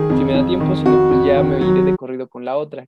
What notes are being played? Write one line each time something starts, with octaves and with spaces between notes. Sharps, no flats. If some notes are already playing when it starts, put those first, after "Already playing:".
Already playing: D#3 G#4
F2
F2
D#3
F2 F#4
F2
D#3
F#3